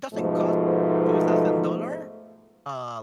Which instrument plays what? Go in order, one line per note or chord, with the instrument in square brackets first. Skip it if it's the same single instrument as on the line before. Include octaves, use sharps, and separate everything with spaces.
[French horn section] G#2 B2 F3 A3